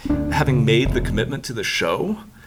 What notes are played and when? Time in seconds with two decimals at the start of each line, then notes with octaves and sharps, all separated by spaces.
0.05 C#4
0.09 D2 D4
0.47 C#3
0.85 E1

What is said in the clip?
having made the commitment to the show